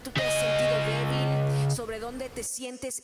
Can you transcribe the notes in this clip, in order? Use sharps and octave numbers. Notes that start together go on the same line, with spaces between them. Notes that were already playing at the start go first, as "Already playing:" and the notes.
C#3 D#5